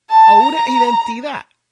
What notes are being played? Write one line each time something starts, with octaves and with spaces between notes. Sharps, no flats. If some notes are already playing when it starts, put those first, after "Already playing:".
A5
A#5